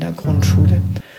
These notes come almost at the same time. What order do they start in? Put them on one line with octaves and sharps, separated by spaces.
D3 F#2 A2